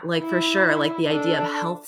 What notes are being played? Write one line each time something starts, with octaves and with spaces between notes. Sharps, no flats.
E4
D4 A4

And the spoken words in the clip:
like for sure, like the idea of health